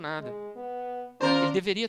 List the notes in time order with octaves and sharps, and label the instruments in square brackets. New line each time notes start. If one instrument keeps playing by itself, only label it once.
[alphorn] G#3
B3
[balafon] D#3 B3 C#4 [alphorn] D4 [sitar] F4 A#4 C5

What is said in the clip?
nada. Ele deveria